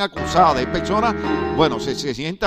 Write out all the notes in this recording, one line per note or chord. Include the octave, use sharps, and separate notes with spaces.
D#2 G3 F#4
E5
E3 G#3
D#4 F4 G4